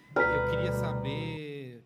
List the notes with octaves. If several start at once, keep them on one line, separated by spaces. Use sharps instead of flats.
D2 B2 G3 B4 A#5 F6 B6